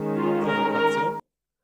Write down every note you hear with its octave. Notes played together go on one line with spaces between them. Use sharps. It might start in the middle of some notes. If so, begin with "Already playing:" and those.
Already playing: D#3 G#3 C#4
F4
A#4
A#4